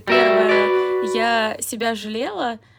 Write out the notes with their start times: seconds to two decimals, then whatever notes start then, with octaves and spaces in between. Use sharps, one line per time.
0.07 G3 F#4 A#4 E5
0.49 B4 D5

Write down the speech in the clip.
Первое, я себя жалела